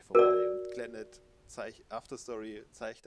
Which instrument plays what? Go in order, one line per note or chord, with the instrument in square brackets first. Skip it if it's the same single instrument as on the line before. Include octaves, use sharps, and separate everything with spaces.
[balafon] F#4 [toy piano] A#4 D5